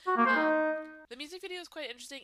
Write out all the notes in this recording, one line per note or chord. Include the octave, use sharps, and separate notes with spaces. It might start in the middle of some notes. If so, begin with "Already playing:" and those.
F#4
A#3
C5
D#4